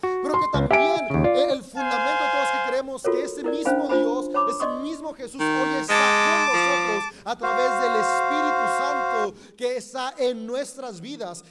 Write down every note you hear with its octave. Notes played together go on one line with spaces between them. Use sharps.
F#4
C6
C#2
G4 E5 G#5 D7
D#2 C#3
F4 D5
C5 F5 G#5
F4 F#4 A4 A#4 C#5
E4 A#4 D5
C#4 D4 C5 F5 G#5 B5
D4 F4 C5 G#5 B5
C#5 A5 B5 D6
D5 D#5 C6 C#6 D#6
D#3
G#3 A5 D6
F3
F#4 C5 F5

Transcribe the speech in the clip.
Pero que también el fundamento de todos que creemos que ese mismo Dios, ese mismo Jesús hoy está con nosotros a través del Espíritu Santo que está en nuestras vidas.